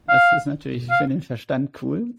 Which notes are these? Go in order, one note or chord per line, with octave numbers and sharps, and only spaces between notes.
F5
F5